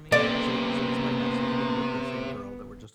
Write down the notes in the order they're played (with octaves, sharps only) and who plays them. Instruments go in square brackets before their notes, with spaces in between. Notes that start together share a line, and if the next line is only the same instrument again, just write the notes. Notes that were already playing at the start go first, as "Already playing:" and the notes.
[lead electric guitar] C3 [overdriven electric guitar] A#3 C#4 [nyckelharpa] B3 [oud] D5